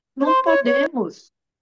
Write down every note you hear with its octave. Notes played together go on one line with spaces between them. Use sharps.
C#5
C5
C#5
C#5